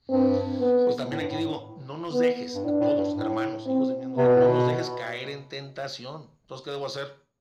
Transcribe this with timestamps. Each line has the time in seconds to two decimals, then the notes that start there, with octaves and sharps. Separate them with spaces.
0.09 G2 C4
0.60 B3
1.11 A2
1.20 G2
1.29 A2
2.13 B3
2.55 G2
2.64 A2 D4
2.81 A2
2.98 G2
3.15 A2
3.66 C4
4.17 C3 B3
4.27 B2
4.36 A2
4.45 B2